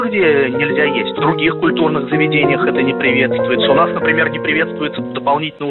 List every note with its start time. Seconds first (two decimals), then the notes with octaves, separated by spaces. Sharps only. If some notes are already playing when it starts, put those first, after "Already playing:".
Already playing: A#4 B4
0.22 A#2 A#4
0.54 A#4
0.69 G3 C4
0.86 A4
1.17 D#3 G#4
1.65 F#3 B3
2.12 D#3 F#4
2.43 F4
2.60 F#3 B3
2.75 A#4
3.06 A#2 B4
3.31 B4
3.39 C5
3.54 F3 A3
3.63 C#5
3.70 C5
4.01 A#2 A#4
4.49 F3 A3
4.97 B2